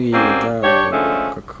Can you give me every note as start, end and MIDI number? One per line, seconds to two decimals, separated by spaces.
0.13 0.45 54
0.13 0.45 55
0.13 0.45 58
0.13 0.45 60
0.13 0.45 61
0.63 0.87 62
0.63 0.87 67
0.63 0.87 73
0.92 1.29 50
0.92 1.29 53
0.92 1.29 56
0.92 1.29 57
0.92 1.29 61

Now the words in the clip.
и, да, как